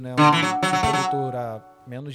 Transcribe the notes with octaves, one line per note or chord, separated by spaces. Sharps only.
D3
E3
F#3
F#3
F#3
A3
F#3